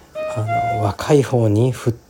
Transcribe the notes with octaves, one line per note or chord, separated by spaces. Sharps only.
D#5
F5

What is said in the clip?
あの若い方に振っ